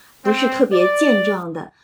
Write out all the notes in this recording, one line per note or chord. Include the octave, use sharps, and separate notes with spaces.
C4
D5